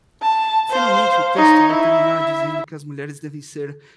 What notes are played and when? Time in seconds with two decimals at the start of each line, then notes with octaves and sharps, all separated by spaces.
0.22 A5
0.71 C5 F5
1.35 D#4 C#5
1.70 E4 E5